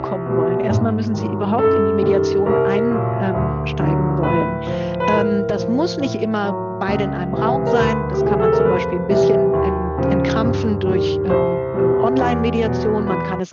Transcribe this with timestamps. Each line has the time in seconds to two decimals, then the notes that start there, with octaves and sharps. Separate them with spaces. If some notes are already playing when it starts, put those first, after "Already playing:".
Already playing: C2
0.26 B2 G3
0.70 G#2
1.14 D#3 F#3
1.58 F#2 A4
2.03 D#3 G3
2.46 C2 A#4
2.91 A#2 F#3
3.34 D2
3.79 D3 F#3
4.23 A2 B4
4.67 F3
5.00 B4
5.12 A2 A#4
5.56 F3
6.00 A2
6.44 F#3
6.88 C#2
7.33 C3 E3
7.67 A#4
7.76 D2 B4
8.14 G4
8.20 C3 E3
8.27 G#4
8.40 A4
8.52 A#4
8.65 F2 B4
9.09 C3 E3 G3
9.53 D#2
9.98 C#3 F3
10.41 G2
10.86 D#3 G3
11.30 C2 C5
11.74 B2 G3
12.19 E2
12.63 B2 F#3
13.07 E2 B4